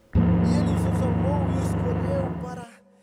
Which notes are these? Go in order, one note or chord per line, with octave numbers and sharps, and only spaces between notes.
D#2 G#2 F3 A#3